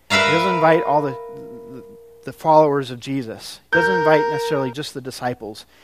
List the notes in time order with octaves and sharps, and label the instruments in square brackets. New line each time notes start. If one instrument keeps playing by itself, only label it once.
[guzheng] A#4 B4 E5 F5 A#5
[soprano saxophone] A#4 [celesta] A#5 F6 [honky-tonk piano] G6